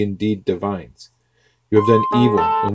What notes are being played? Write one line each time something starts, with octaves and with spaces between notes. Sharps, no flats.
C6
G#3
A4